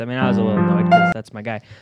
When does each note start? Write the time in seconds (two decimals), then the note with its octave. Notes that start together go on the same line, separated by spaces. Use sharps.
0.22 G2
0.57 F3
0.92 F5